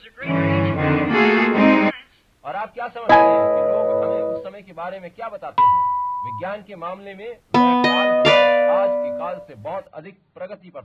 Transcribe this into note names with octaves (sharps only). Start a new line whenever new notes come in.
G2 D3 E3 C#4
F2 D3 D#3 C4
A3 A#3 F4 F#4 G#4 A4
G3 G#3 C4 D#4
A2 E4 B4 C#5 D#5 G#5
B5
B3
D#5
B4 D5 F5